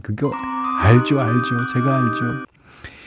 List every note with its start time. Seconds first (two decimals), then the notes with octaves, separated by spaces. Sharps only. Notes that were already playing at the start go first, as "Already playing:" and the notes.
0.24 C6
0.32 C4 A#5 D6
0.64 C6 D#6
0.80 D#4 G4
0.96 D6 F#6
1.27 C4 D#6 G6
1.59 D6 F#6
1.75 D#4 G4
1.90 D#6 G6
2.22 C4 D6 F#6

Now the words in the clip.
그게 알죠, 알죠. 제가 알죠.